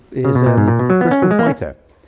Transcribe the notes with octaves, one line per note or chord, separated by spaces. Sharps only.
C#3
B2
A#2
G#2
A#2
B2
F#3
B3
C#4
F#3
G#3
A#3
C#4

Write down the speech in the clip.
is um, Bristol Fighter.